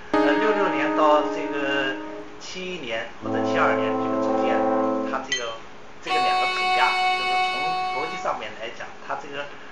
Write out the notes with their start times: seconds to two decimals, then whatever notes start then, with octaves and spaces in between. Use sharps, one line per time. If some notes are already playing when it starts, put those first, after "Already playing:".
0.13 D4 D#4 G#4
3.23 A2 C4
6.07 F#4 F#5